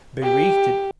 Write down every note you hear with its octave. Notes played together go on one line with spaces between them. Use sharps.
G4